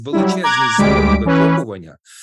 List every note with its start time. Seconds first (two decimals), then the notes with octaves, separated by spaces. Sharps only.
0.12 F#3 G3 E4
0.43 A#5 D6 F#6 G#6
0.78 D2 G3 G#3 D6 B6 D7
1.25 E3 C#4 B4